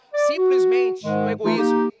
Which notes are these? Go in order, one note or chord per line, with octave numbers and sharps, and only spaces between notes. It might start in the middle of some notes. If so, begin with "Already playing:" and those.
D5
F#4
G#2 D#3 G#3
E3 A3 D#4 F4
A#3 D#4 G4